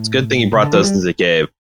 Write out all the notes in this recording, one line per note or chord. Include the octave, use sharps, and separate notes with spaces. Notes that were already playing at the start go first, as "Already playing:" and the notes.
Already playing: A2
C3
D3
F3
G3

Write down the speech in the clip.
It's a good thing you brought those into the cave.